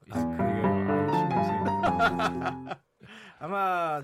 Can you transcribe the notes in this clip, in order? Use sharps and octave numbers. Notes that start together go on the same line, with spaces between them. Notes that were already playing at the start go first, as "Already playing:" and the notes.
E2
G2
G2
D3
A#5
F3 A5
G#5
G2
A5
G2
A#5
F2 G#5
F2
C3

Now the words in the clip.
아, 있습니다. 그러게요. 아, 이게 신경 쓰이네요. 아마